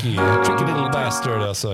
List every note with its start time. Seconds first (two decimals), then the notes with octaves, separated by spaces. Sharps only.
0.17 F#3 A#3 C#4